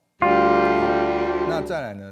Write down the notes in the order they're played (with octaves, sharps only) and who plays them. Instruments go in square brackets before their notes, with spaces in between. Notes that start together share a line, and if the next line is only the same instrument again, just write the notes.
[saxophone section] D2 G3 [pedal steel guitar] F4